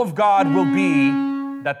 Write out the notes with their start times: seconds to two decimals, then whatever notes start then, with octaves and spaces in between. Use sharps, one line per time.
0.39 C#4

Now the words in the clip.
of God will be that